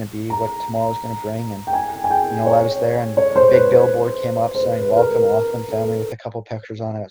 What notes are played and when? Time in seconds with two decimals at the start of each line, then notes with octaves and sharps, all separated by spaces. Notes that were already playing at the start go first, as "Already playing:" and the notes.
0.30 A#5
1.67 G5
1.73 G#5
2.04 G#5
2.10 G5
2.46 C#5
3.17 C#5
3.36 C5
3.53 B4
3.71 C5
4.55 C5
4.60 B4
4.79 B4
4.91 B4
4.97 A#4
5.68 A4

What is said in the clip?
to be, what tomorrow's going to bring. And you know, I was there, and big billboard came up saying "Welcome Othmann family" with a couple pictures on it.